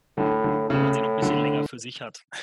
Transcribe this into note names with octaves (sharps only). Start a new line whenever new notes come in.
A2 D3
D3
A2 C#3
D3